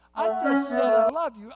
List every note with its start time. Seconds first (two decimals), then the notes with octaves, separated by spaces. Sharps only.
0.18 A3
0.31 F#5
0.44 C#4
0.70 B3 E5
0.85 A3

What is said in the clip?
I just said I love you.